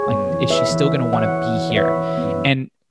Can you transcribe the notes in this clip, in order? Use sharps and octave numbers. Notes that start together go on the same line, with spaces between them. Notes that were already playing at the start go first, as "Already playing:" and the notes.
Already playing: G#4 C#5
B3
E3
B3 B4 E5
E3
B3
E3 C#5 F#5
B3
E3
C#5
B3 B4 E5
E3
B3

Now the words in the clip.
Like, mm. is she still going to want to be here? Mm-hmm. And